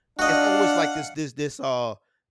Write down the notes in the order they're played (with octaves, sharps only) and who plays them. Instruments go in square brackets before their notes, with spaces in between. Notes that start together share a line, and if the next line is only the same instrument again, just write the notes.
[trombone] D4 [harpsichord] F#4 D#5 [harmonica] F5 F#5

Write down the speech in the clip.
it's always like this this this uh